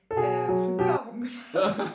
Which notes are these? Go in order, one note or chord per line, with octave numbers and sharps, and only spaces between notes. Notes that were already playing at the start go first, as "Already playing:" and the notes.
A4
B2 G#4
F#3
B2 G4